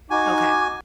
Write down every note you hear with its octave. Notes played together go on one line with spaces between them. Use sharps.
D#4 F#4 G#5 D6